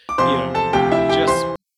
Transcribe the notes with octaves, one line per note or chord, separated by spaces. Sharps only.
D6
E2 C3 F3 C5 C6
A4 A5
D2 C3 F3 G4 G5
E4 E5
G4 G5
E3 C5 C6